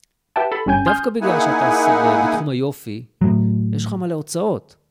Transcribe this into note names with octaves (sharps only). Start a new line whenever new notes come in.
G4 B4 E5 F#5 G5 A5
A4 B5
G1 G3 C#4 G5 G#5 G6
G#5 C6 D#6 F6 G6
A#3 D#4 E4 G#4 F#5 G#5
A2 F#3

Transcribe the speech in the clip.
דווקא בגלל שאתה בתחום היופי, יש לך מלא הוצאות.